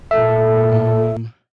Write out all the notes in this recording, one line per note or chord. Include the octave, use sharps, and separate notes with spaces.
A#2 A4 E5